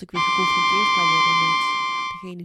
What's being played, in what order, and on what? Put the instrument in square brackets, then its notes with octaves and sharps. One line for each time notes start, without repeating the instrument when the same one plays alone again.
[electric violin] C6 D6